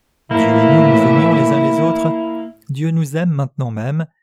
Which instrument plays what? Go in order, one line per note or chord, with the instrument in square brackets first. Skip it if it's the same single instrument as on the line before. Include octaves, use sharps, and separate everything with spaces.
[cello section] A2 E3 E5 [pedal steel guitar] A#3 [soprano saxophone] E4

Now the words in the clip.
Dieu et nous nous aimions les uns les autres, Dieu nous aime maintenant même,